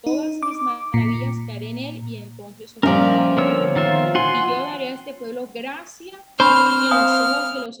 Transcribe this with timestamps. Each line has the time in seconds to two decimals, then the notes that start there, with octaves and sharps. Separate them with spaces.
0.07 D#4
0.43 D6
0.94 A#2
2.83 A#2 F3 G3 C#4 A#4 D5 E5
3.37 D3 B3 A#4 C#5 E6
3.76 D#3 F4 E5
4.15 F4 F#5 G#5 C6
6.40 C4 D4 C5 B5 C#6 F6
6.91 F5 G#5 D#6